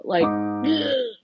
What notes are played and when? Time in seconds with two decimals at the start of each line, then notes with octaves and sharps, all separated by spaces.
0.20 G#2 D#4 D6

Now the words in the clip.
Like,